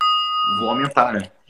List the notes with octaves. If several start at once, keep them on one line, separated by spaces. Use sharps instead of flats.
D#6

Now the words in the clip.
vou aumentar, né?